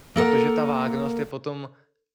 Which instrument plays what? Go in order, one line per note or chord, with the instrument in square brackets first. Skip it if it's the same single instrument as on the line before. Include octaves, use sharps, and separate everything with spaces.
[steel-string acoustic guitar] A#3 A4 A#4 F#5